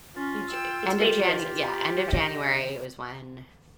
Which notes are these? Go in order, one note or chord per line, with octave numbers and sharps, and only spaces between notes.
C#4 F4
G5 E6
G4
D3 D#5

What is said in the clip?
You j- it's end of baby Jan, business. yeah, end of Okay. January was when